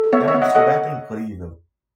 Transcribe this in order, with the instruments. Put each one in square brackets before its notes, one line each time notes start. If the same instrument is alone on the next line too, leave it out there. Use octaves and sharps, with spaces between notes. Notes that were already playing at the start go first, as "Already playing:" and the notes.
Already playing: [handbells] A4
[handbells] B3 [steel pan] C#5 E5
[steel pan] C#5 E5
[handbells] B3
[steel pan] D#5 F#5
[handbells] A4 [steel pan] D#5 F#5